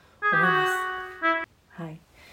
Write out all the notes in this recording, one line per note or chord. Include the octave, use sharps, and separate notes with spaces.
G#4
G4
F#4
E4